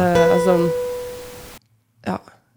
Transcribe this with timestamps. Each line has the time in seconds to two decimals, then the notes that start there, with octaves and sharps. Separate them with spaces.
0.15 B4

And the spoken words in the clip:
Eh, altså Ja,